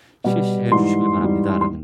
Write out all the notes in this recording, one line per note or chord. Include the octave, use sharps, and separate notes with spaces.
B2 G3
G#2 E3 G3 C6
G#2 E3 G3
C6